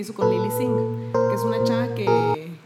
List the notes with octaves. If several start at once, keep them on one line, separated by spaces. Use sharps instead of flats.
A#2 A4 B4
A#2
A#2 A#4 C5
A#2
A#2 G#4 A#4